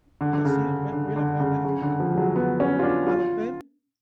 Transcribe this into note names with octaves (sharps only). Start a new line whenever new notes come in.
D3
D3
C#3
D3
D3
C#3
C#3
D3
F3
G#3
F#3
B3
C#4
F4
D4
F4